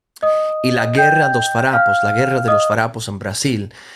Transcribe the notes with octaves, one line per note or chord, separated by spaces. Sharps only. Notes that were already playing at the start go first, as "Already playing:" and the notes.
D#5 D#6
G5 G6
F5 F6
D#5 D#6